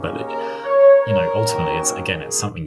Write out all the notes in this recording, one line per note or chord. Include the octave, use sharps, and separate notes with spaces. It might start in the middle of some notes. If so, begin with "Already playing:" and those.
Already playing: D#2 C#3 A#3 C#4
A#4
C#5
A#4
D#2 D#3 F#3 A#3 C#4
G#4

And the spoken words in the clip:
but it, you know ultimately it's again it's something